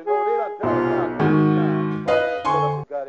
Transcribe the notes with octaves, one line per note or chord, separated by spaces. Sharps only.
G#4
B1 G#2 C3 F4
G#2 D#3 F#4
B4 D#5 F5
F2 D3 G#5 C6 C#6